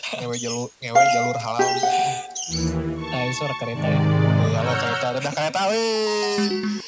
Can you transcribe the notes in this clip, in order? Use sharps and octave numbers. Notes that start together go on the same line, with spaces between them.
F5
G4
F#5
D#2 E3
A5 C#6
G#2 C3 D#3 G#3 D5
C#5 F#5 A#5 E6 F6 G6
G#5
A#5
F#5
G#3
F#4
G#3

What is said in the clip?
Ngewe jalur ngewe jalur halal. Ai suara kereta euy. Eh halo kereta, dadah kereta weh.